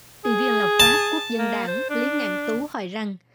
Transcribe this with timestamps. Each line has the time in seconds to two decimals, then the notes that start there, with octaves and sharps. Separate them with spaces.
0.25 G#4
0.80 A5
1.38 A#3
1.67 C5
1.90 D4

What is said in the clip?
Ủy viên lập pháp Quốc dân đảng Lý Ngạn Tú hỏi rằng,